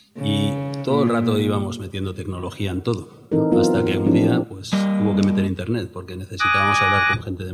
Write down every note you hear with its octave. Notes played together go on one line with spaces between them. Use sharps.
C#3
A#2
E3 C4 D#4 A4 A#4
F#3 B3 C4 F4 A#4
F3 C4 D4 E4 G4
G3 A#3 D#5
G#5 D6 D#6 F#6 A#6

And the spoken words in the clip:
y todo el rato íbamos metiendo tecnología en todo, ¿no? hasta que un día pues hubo que meter internet porque necesitábamos hablar con gente de